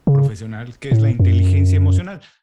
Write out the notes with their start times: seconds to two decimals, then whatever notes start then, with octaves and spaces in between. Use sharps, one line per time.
0.07 C#3
0.91 A2
1.20 F#2